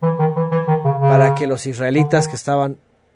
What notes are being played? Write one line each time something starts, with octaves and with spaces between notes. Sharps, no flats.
E3
D#3
E3
E3
D#3
C#3
C#3
D3
D#3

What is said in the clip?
para que los israelitas que estaban